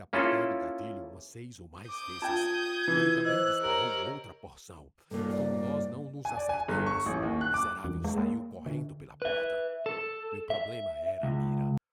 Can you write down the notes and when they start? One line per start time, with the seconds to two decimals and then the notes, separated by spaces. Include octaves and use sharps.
0.13 A#3 C#4 E4 F4 G#4 A4
1.88 D6 D#6 G6
2.22 F4 G5 A5 G#6
2.88 E3
3.24 C5 D#5 E6 F#6
3.60 G4 A#4 C#5 F#7
5.11 G2 A#3 A4
5.30 D5
6.25 G#5
6.37 D5
6.49 G#5
6.68 G1
6.86 C#6
7.06 A1
7.23 D#2
7.41 F#6
7.54 D6
7.84 E2
8.04 G#3
8.18 A#3
8.66 D3
9.22 B4 E5
9.86 A4
10.50 E5
11.23 C#2